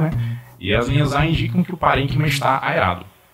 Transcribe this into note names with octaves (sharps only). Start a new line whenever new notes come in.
A#2
B2
B2
D#3
D3
A#2
B2
B2
C#3